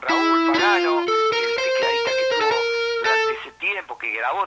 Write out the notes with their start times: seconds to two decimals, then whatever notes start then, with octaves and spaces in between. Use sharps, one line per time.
0.10 E4
0.55 E4
0.59 F4
1.08 A4
1.32 A#4
1.58 C5
1.83 A#4
2.07 C5
2.32 A#4
2.41 A4
2.51 A#4
3.06 A4